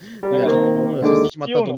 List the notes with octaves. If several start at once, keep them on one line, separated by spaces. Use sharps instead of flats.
G3
D#3 A#3 C4
D#2 D3 D#3 G#3 A3 D6